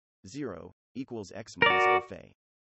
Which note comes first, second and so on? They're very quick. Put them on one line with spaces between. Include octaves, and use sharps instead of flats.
A#4 D5 F#4